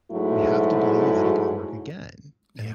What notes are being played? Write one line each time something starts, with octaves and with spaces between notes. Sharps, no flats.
G#2 F#3 A3 E4 F#4 G#4